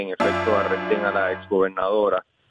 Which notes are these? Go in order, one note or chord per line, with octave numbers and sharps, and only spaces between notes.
F#2 F3 D4 F4 E5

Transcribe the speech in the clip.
en efecto arresten a la exgobernadora.